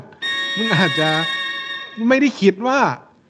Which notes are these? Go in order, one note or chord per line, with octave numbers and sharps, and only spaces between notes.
C#5 A#6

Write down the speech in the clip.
มึงอาจจะไม่ได้คิดว่า